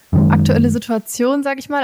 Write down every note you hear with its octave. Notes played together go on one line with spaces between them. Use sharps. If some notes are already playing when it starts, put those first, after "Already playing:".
F#2 D#3 G#3